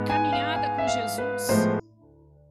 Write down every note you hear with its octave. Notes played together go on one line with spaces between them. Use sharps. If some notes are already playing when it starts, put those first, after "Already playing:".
Already playing: G#2 G#3 B3
G#5
F5
G#5
E5
F5
B4
A2 F3 G#3 B3 C5